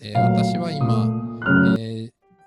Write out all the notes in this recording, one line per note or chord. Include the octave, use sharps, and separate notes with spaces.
A#2 F#3 A3 F5
A#2 A3 D#6
F#6
F#2 C#3 F#3 A3 F6